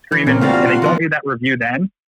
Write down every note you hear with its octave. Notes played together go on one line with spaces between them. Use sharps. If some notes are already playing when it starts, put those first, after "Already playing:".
E3
A#2 C#3 C4 C#4 A#4
G3 A3 B3 F4 F#4 F5
F4
F#5 C6
D#3 F3 B3 F4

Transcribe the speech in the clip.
screaming and they don't leave that review then,